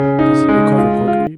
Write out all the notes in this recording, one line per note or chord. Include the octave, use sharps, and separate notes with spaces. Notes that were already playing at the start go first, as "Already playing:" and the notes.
Already playing: C#3
D#4
G#3
F4
F4